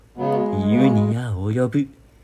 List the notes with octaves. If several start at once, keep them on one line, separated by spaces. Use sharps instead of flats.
C#3 F#3 G#3 B3
C#3 F#3 B3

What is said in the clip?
湯にや及ぶ。